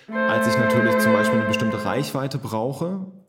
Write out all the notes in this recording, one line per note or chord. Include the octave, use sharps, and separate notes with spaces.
A3 C5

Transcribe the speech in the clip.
als ich natürlich zum Beispiel eine bestimmte Reichweite brauche,